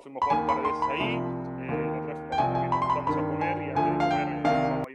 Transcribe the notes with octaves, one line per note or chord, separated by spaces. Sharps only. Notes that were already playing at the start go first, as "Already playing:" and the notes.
B5
D#2 D#3 G#5
B5
C6
B5
C2 C3 F3
D#2 D#3
G5
C2 C3 F3 G#5
G#5
B5
C6
B5
G2 D#3 B5
G#5
D2 D3 F3 G#5
F5
G5
C2 C3 D#3 F5